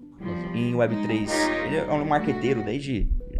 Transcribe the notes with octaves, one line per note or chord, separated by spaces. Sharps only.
F3 G3
G#3 D#4
D#4 F4 G4 A#4 C#5
G3
G3 A3 F#4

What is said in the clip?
Exato. em Web3. Ele é um marqueteiro desde.